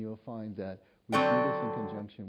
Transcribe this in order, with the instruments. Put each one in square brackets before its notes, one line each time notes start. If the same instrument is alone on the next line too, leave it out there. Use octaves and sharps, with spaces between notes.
[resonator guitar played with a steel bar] D3 F#3 C4 A4 D5 G5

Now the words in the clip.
you'll find that we do this in conjunction